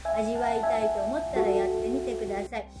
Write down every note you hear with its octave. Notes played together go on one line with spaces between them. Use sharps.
E5 G#5
F#5 A5
E5 G#5
F#4 A4